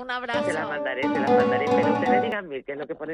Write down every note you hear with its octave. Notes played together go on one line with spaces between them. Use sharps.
D4
D4
C#4
B3
C#4
B3
C#4
D4
C#4
B3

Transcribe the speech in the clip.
Un abrazo. Se las mandaré, se las mandaré, pero ustedes digan mil, que es lo que pone